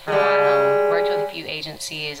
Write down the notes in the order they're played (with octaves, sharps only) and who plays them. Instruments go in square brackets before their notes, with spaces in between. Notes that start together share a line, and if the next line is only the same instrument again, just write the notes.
[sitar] G3 G#3